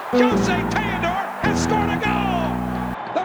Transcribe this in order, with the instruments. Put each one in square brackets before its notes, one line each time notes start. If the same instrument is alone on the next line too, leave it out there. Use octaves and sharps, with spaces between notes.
[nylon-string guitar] B3
[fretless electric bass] A#1 A2 [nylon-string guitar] G3
[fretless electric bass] D#1 E2
B1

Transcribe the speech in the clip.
Jose Theodore has scored a goal!